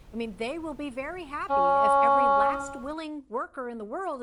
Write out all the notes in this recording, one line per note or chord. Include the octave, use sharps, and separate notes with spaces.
C#4